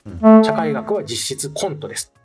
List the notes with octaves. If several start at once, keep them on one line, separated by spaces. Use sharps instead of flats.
A3